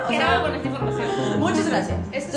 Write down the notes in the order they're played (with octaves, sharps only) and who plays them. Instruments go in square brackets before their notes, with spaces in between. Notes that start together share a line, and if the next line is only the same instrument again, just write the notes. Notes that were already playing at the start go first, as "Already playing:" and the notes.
Already playing: [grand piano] C5
[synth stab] A#3
[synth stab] F2 [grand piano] A#4
[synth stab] F2
C3
[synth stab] C2 [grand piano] G#4
[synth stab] A#3 [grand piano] G#4
[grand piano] G4
[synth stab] C3 [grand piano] G#3
[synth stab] G#2 [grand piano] G3
[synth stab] D#4
F3
F2